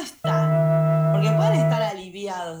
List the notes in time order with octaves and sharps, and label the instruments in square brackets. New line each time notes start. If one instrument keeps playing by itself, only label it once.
[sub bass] D#3 [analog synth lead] E5